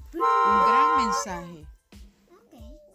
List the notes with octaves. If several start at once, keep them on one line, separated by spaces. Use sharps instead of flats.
A#4 G5 C6 E6